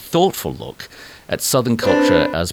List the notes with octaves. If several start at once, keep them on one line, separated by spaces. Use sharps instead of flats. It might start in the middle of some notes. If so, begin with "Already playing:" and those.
C4 D4 B4